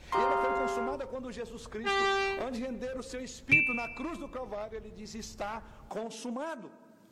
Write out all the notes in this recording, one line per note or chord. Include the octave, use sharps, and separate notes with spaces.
G4 G#4 D#5 F5 A#5 C6
G4
D7 E7